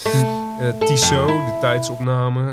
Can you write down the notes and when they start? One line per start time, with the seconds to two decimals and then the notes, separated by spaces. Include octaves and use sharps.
0.06 A3
0.81 A4
1.02 F2
1.28 E4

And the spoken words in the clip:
Hm. Eh, Tissot, de tijdsopname.